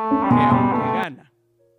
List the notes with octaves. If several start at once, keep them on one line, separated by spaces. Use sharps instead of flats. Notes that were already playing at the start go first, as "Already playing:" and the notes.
Already playing: A3
C#4
G3
B2 G#3
B2 G3
A3 B3